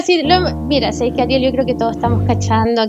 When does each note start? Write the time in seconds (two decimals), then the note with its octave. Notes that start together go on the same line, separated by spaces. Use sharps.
0.24 D#2
0.70 D3 F3
1.15 D#2
1.60 D3 F3
2.05 G1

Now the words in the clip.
sí, lo, mira, que Ariel, yo creo que todos estamos cachando